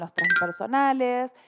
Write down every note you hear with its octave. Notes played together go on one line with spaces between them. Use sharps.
A#6
B6
G6
F6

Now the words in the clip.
los transpersonales,